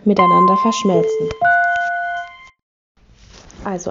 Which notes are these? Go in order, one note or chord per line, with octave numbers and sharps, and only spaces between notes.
C6
A4
F5 F#6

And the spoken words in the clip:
miteinander verschmelzen. Also